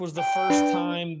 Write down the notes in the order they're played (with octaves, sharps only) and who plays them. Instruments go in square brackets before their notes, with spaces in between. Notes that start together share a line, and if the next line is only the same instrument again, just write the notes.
[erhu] G5
[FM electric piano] D4 B4